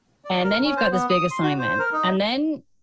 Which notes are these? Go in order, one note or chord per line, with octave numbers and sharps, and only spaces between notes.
D5
A#4
C#4
C5
B3
D#6
C6
F#4
C5
A#4
D#4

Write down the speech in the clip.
and then you've got this big assignment and then